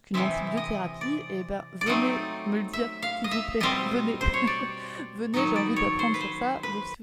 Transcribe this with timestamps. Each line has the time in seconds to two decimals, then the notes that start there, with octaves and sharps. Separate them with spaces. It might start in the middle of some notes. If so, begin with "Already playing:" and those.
0.14 C3 E3 G#3 C4 E5
0.57 D#5
1.01 D5
1.81 D5
1.86 F#3 A3 C4 D#4 D#5
2.73 E5
3.02 F5
3.24 D#5
3.31 E5
3.60 B2 G3 C4 D#5
4.21 C5
4.34 C#5
4.47 D5
5.34 D#3 F#3 B3 D#4 D#5
5.56 D5
5.76 C#5
5.99 C5
6.14 B4
6.21 C5
6.63 B4